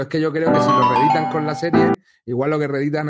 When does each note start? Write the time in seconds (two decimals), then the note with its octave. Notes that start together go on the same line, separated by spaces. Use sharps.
0.46 B2 G3 D4
0.54 D6
0.68 C#6
0.82 B5
0.96 A5
1.10 G5
1.73 A2 E3 B3 E4 G4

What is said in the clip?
Es que yo creo que si lo reeditan con la serie, igual lo que reeditan